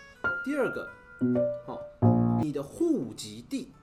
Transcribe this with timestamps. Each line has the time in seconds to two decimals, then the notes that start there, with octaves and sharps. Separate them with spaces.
0.24 F6
1.21 B2
1.35 D5
2.02 A#1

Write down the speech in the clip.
第二个，好，你的户籍地。